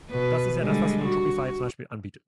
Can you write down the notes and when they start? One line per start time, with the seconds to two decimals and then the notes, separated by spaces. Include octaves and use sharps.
0.11 B2 B4
0.61 D3 G3 G#3
1.05 F#4